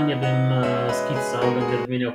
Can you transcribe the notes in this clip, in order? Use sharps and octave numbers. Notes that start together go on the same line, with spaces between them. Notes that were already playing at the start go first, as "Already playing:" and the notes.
Already playing: E3 B3 D#4 D#5 F#5
D#5 F#5
B2 G#3 C#4 C#5 E5
B4 D#5
G#4 B4
B2 G#3 B3 D#4 F#4 A#4
G#4
F#4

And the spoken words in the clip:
nie wiem, e, skicza. Będę wymieniał